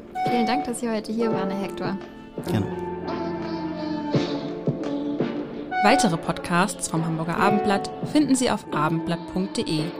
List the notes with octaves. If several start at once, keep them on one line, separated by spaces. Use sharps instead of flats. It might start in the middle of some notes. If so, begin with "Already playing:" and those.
F#5
F3 G3 A4
F2 F3 F#3
F#5
A3 F#4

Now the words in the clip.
Vielen Dank, dass Sie heute hier waren, Herr Hector. Gerne. Weitere Podcasts vom Hamburger Abendblatt finden Sie auf abendblatt.de